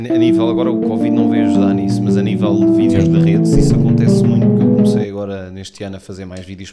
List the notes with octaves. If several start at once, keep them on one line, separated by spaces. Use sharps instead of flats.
E4
F#3
E4
A3
A#3
D4
A#3
D4
G3
A#2
A#2
G3
F#3
E4
E4
B3
E3
E3
A3
C#3
A#2
A#2
G3
A#2
G#3
B3
G#3